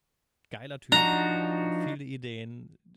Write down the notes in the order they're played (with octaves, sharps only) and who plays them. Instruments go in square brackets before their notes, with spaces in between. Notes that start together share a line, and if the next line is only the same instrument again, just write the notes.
[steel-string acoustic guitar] F3 [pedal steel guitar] D4 D#4 F#4 [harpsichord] A#5